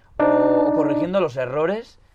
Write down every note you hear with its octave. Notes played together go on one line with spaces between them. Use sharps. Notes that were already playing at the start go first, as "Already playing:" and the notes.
D4 D#4 D5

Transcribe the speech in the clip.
o, o corrigiendo los errores